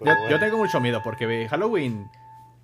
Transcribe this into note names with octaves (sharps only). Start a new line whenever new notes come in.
A5 G#6